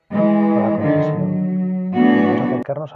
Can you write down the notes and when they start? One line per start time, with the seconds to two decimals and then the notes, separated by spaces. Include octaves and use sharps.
0.11 E3 G#3
0.79 D3 D#3 F3
1.12 F#3
1.94 E3 F#3 A3 B3 D4 F#4